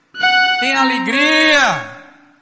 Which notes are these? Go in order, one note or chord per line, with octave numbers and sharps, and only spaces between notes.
F#5 F#6
C4 A#5
C#5